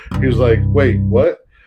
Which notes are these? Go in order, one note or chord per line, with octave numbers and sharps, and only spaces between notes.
C2 G2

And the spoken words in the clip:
he was like, "Wait, what?